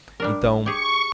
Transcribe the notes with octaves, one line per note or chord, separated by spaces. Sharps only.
G3 D4 A#4
G4 G#4 C#6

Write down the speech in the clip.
Então,